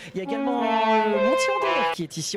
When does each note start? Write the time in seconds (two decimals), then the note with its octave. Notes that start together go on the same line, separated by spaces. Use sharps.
0.27 C#4
0.60 A3
1.14 C5
1.61 E3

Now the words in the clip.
Il y a également euh, Montier-Ander qui est ici.